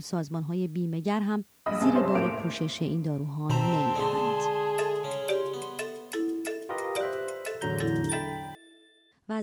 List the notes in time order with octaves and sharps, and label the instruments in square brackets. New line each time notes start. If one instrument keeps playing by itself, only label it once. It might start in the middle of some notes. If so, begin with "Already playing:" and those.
[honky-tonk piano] A#1 D#5 B5 D#6
C#2 G2 C3 G#4 A5
C4 G4 C5 C#5 E5
A2 A#3 D6 D7 F7
[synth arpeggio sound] B2 A#5 [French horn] C4 [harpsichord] G4 C5 E5 [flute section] A5 C6
[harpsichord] D3 G#3 C4 [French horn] G#4
[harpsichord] C#3 C#4 [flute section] C6
[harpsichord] B3
[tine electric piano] F4 G4 A#4 B4 D#5
C5 E5 F#6
E2 A2 D3 F#3 A#5 G6
G5 B5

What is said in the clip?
سازمانهای بیمهگر هم زیر بار پوشش این داروها نمی روند. و